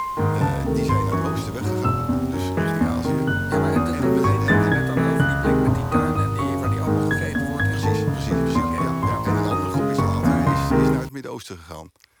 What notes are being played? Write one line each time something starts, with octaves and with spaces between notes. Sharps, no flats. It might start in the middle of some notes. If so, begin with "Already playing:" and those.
Already playing: C6
G#2 D#3
C#2 A5
C3 D#3 A3
G#1 C6
F#2 E3 C#6
D#6
A1
G#2 F#3
E1 E6
E2 C3
F#2
E3 G#3
E2
C3 D#3
F#1 F#6
F#2 D#3 G#3
E2 D#6
C3 F#3 A3
G#1 C#6
G#2 E3 G#3 A6
C2 G#6
C3 E3 A3
C#2 F#6
C3 D#3 G#3
E1
E2 D#3 D#6
G#1 D#6
F#2 C#3 C#6
G#1 D#6
G#2 D#3 G#3
F#1 G#6
E2 C#3 G#6
G#1 G#6
G#2 D#3 A3 A5
C#2
C3 E3 A3
E2 C6
C3 E3 C#6
A1 C6
G#2 E3 G#3
F#2 D#6
C#3 G#3
F#1 C#6
E2 C#3 E3
C#2 C6
C3 D#3 G#3